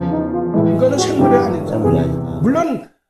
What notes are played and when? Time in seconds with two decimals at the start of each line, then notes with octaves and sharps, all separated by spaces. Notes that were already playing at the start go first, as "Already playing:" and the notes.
Already playing: E2 C#3 F3
0.11 D#4
0.33 F4
0.54 A2 E3 G#3 E4
0.97 F#4
1.19 G2 D3 F#3 B3 E4 G4
1.83 E2 C3 E3 G#4